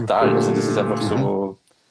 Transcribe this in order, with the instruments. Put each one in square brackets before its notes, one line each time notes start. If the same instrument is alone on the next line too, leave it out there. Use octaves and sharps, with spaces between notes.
[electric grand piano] A#2 D3 A3 [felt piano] G4